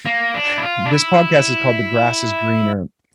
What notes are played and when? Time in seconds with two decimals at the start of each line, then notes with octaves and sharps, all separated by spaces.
0.06 A#3
0.34 D4
0.58 E4
0.63 F4
0.86 D4
0.91 E4